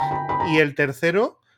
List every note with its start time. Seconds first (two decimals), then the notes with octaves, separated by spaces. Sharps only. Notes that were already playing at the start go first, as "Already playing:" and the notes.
Already playing: G5 A#5 B5
0.11 B5
0.29 B5
0.40 A#5